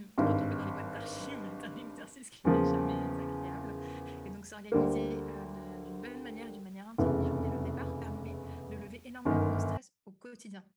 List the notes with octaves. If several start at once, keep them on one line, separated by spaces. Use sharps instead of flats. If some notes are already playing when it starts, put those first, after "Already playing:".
G#1 G2 D#3
E2 C#3 F3 A#3
D2 D3 G3 A#3
F1 E2 C#3 E3
G1 F#2 D#3